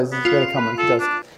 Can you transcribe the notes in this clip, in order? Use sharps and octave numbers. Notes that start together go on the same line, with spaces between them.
B3
F4
B4
A4
D4